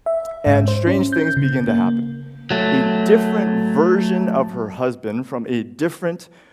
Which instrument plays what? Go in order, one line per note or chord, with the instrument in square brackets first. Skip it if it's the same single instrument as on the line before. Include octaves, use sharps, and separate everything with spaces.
[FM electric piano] E5
G#2
C5
C#4
G6
C#3
A#3
[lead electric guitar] F#3 A3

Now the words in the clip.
And strange things begin to happen. A different version of her husband from a different